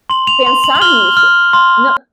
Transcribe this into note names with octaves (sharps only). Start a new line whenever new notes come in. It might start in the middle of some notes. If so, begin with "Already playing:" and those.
C6 F#7
F7
C6
F#7
F#7
F6 G7
F6
C6